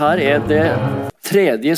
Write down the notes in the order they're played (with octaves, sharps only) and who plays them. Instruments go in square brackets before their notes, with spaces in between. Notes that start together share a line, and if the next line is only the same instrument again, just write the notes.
[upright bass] G#2
A2
A#2
A2
G#2
G2
B2
C3
C#3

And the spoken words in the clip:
her er det tredje